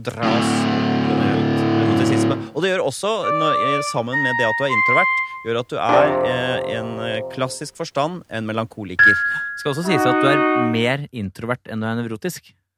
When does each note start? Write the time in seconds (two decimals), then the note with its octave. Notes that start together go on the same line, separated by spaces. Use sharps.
0.23 D2 A2
3.24 D5
4.13 A#5
4.70 C6
5.89 F2 C3 D4 G4 C5 D5 A#5
8.99 F6 G#6 A6
9.84 D#4 F#4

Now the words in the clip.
dras opp Ja. mot nevrotisisme. Og det gjør også, når, eh, sammen med det at du er introvert, gjør at du er eh, i en eh, klassisk forstand en melankoliker. Det skal også sies at du er mer introvert enn du er nevrotisk.